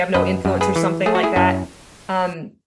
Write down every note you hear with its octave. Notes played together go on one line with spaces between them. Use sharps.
F#2 B4 D#5
F#2
G#4 B4
E3
A3 G#4
F#4
E4 G#4
F#2 C#4 E4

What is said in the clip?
have no influence or something like that. Um,